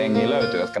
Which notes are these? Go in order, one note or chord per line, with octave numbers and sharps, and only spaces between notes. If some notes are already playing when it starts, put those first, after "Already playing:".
Already playing: C3
A#3
F4